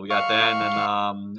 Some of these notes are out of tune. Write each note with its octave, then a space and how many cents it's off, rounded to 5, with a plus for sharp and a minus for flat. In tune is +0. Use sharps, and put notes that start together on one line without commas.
F5 +0 C#6 +0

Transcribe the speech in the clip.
we got that, and then um,